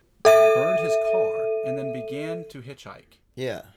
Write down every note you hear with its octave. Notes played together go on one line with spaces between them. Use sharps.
A4 E5 D#7